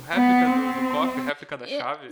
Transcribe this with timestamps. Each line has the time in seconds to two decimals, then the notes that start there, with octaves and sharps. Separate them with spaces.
0.14 B3
0.49 C4